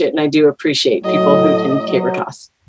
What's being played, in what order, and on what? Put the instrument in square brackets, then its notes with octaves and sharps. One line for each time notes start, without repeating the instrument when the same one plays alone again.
[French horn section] A2 F#3 [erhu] D#5
[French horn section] F#3